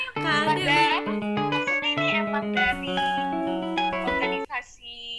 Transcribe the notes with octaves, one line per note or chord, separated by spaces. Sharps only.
D3 A4
G#3
D3
D3
D4 A4
D4
G#3
G#3
D3 G#4
D4 B4
D4 C#5
D4
D3 E5
G#3
G#3
G#3
F#3 F#5
C#4
F#3
G#5
F#3
C#4
E4
F#3
E4
F#3 G#5
E4 C#5
C#4 B4
F#3 A4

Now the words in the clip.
kak Ade. maksudnya ini emang dari organisasi